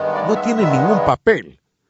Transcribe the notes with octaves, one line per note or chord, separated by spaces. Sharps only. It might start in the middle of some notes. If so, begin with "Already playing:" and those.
Already playing: G2 D#3 G#3 B3
D5
E5
G2 D#3 G#3 B3 E5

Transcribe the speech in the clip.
no tienen ningún papel.